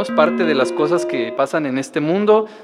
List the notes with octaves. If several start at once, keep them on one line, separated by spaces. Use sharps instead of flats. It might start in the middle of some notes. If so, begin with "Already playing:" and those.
Already playing: C5
A#3
F#4
C5
F4
F4
D#5
F#4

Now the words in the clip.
Es parte de las cosas que pasan en este mundo,